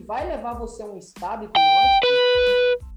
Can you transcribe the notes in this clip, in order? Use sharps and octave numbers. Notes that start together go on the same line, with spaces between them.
G5
B4